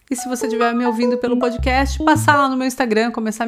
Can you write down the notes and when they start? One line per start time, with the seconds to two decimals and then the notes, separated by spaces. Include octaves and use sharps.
0.18 F#5
0.41 A4
0.61 D#6
0.86 A5
1.02 B4
1.27 B3
1.41 E5
1.59 C2
2.00 D#4
2.16 A2
2.34 D5